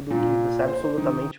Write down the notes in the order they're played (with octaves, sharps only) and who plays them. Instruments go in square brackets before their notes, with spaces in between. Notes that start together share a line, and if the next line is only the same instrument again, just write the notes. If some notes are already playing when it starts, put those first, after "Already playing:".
[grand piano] A#2
C5
D#3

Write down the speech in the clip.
do que você absolutamente